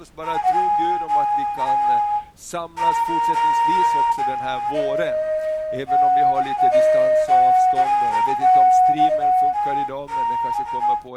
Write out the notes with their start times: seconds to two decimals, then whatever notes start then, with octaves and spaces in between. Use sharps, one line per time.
0.24 A#5
0.33 G#5
0.43 F#5
0.52 G#5
1.08 G#5
1.57 A#5
1.65 G#5
2.78 A#5
2.92 A#5
3.06 A#5
3.34 A#5
4.18 G#5
4.74 D#5
5.88 F#5
6.35 F#5
6.43 G#5
6.58 F#5
6.71 D#5
7.28 F#5
7.75 F#5
7.84 G#5
8.12 A#5
8.27 G#5
8.40 F#5
8.97 F#5
9.08 D#5
9.19 F#5
9.53 G#5
10.09 A#5
10.54 G#5
10.65 A#5
10.80 G#5